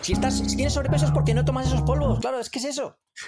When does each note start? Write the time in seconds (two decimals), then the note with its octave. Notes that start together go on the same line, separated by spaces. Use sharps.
0.12 B1 F#2 G#3 C#4
0.62 D2 A2
0.87 D1 D3 E3
1.64 C#2 D3 D#3
2.01 A1 A#2 A3